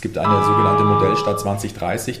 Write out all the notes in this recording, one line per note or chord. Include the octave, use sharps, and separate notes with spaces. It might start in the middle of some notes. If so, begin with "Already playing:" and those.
D#3 G#4 B5 D6 E6